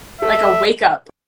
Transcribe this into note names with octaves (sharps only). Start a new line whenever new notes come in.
A4 E5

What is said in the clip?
like a wake up